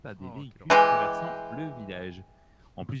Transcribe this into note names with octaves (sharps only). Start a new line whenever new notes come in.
E3 G#3 G4